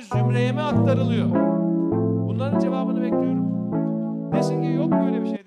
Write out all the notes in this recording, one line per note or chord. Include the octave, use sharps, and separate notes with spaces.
B2 G#3 B3
A2 E3 G3 A#3
F3 G#3 C#4 E4
A2 F3 A3 C4
F#3 A3 C#4 E4
A#2 F3 G#3 C4
E3 A3 C#4
D#3 G3 B3 E4
F#3 A3 C#4